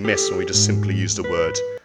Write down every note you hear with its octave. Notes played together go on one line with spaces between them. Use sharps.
G4 A4
G#2
B4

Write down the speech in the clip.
miss when we just simply use the word,